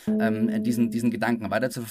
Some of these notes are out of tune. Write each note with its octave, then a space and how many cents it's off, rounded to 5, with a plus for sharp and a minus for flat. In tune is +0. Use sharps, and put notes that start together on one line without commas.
A3 -40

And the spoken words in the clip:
ähm, diesen, diesen Gedanken weiter